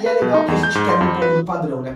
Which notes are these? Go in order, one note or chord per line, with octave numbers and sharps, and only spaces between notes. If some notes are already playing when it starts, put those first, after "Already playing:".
B4
B2
D#4
E2
G6
G#2
C6
F2
B4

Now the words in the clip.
e é legal que a gente quebra um pouco do padrão, né?